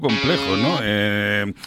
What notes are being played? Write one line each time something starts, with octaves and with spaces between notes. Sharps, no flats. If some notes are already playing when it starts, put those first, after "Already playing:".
C#3